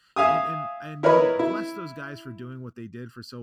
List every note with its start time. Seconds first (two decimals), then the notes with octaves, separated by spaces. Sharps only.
0.16 E5 F5 G#5 D#6
1.03 E4 A#4 B4 C#5 D#5 B5
1.39 E4